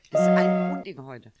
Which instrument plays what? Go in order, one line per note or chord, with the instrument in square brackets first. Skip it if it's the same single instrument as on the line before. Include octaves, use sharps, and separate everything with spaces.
[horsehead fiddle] F#3 F5 [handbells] D#5